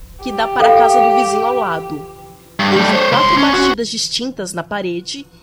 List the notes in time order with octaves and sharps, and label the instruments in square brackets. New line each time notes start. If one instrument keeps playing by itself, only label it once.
[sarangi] G4
[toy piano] A4 F5
[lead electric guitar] G2
G3 A3
C5 C#5
C#2 C6
C#4
F#4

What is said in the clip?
que dá para a casa do vizinho ao lado. Ouvi quatro batidas distintas na parede